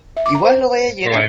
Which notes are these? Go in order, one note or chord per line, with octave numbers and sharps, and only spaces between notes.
E5
D6
A#5
C5